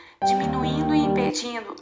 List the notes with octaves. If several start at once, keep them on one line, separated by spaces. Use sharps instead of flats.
G3 G5
D#2
D#3
D#2
G3